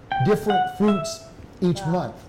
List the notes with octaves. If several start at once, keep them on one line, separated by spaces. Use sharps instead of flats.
G5
F#5
E5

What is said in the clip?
different fruits each month.